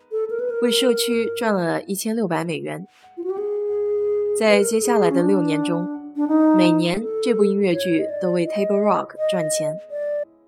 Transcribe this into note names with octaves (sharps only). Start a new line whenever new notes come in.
A4
A#4
B4
A#4
F4
F#4
G4
G#4
B4
A#4
A4
G#4
C#4
D4
D4
D#4
A4
C#5
D#5
D5
D#5
D#5
D5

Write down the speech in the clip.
为社区赚了一千六百美元。在接下来的六年中，每年这部音乐剧都为 Table Rock 赚钱，